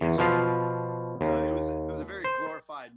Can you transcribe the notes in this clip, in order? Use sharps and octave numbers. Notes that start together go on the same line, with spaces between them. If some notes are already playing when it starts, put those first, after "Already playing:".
E2
B2 F3 F5
D#2
C5